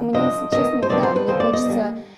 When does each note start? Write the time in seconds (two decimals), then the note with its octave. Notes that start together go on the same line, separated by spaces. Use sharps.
0.13 F2 C3 G3 D4 D#5
0.52 D2 C3 D#3 B3 D4 D#5
0.82 C5
0.89 D2 C3 D#3 B3 D4 D5
1.03 C5
1.16 B4
1.28 D#2 D3 G3 C5
1.40 D5
1.53 D#5
1.66 D#2 D3 G3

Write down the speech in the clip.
Мне, мне если честно, да, мне хочется, mm-hmm.